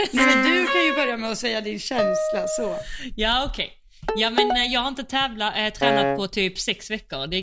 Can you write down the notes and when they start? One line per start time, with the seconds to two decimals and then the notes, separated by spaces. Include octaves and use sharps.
0.17 C4
0.65 C#5
1.98 D#5
4.08 A4
4.38 G#4
4.50 F#5
5.81 C#3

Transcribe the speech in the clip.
Nej men du kan ju börja med att säga din känsla så. Ja, okej. Ja men eh, jag har inte tävla, äh, tränat på typ sex veckor, det är